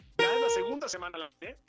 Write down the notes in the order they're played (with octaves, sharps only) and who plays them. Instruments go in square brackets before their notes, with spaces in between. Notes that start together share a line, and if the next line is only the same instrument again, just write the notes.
[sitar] A#4